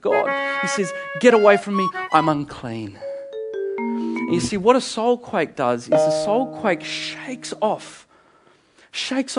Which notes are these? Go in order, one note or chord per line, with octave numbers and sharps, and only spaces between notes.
G#4
C#4
C#5
F5
C#6
F#4
B5
C#5
A4
G4
A#3
E4
B3
B2
D#3 D#5